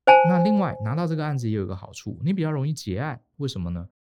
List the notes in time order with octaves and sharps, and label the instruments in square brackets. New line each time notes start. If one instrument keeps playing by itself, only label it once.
[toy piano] C5 G#5 A5